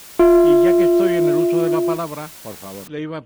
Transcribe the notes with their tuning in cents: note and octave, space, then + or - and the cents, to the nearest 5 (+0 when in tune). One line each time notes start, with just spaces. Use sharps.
F4 +0 E5 +0